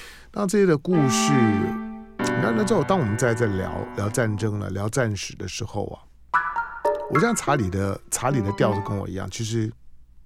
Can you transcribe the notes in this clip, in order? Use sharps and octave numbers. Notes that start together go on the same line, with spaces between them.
A3 G4
G2 B2
B5 D6 E6 F#6 G#6 A6
A#5 F6
G#4 D5 A#5
C#6 E6 F6 G#6 C7
F4
G3
B5
G3
A5
C#6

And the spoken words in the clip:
那这些的故事，那那之后当我们在在聊聊战争了，聊战史的时候啊。我像查理的查理的调子跟我一样，其实